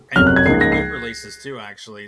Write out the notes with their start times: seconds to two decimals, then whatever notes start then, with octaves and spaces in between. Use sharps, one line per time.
0.16 F#1 F2 C3 F#3 F6
0.27 F#6
0.36 G#6
0.46 C#2 C#3 F3 A#3 D#4 C7
0.61 A#6
0.72 C7